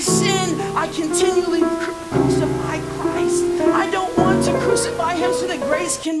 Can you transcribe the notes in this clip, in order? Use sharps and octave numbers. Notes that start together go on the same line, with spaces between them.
C3 E3 A3 F#4
G4
F4
F#4
F4
E4
C#2 C3 D#3 F#3
E4
F4
D#4
E4
E2 C#3 F#3 A#3 C#4 E4
C#5
C5
B4
A#4
B4
C#5
C5